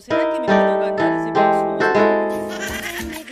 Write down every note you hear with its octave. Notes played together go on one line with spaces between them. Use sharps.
D#4 E4 A#4
G3 A3 D#4 D5
E3 A4
G#3 A3 C4 G4
F#4 A4 C5
G#3 E4 F#4 A4